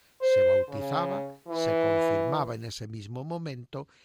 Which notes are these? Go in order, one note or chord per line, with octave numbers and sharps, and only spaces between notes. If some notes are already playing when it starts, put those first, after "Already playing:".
C5
C#3
E3